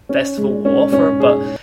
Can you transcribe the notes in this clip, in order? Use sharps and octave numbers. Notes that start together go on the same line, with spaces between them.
C#4
G#3
C#4
C#4
G#4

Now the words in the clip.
festival will offer, but